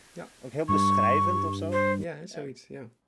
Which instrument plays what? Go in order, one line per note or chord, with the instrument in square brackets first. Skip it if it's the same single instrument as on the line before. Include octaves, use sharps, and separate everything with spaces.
[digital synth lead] G2 [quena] C#6
[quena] C5